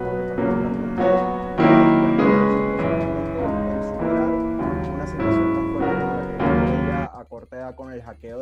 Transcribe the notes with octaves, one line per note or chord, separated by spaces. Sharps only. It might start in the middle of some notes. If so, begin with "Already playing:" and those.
Already playing: B2 F#3 B3 F#4 B4
E2 C#3 F#3 A#3
F#3 B3 F#4 C#5
D#3 F#3 A#3 E4 A#4
C#3 G#3 C#4 G#4 B4
F#2 C#3 E3
C#2 C#3 G#3 D#4
E3 A#3 E4 B4
D#2 C#3 F#3
G#2 F#3 C#4 E4
C#3 F#3 B3 F#4 A#4
D#2 C#3 F#3 A#3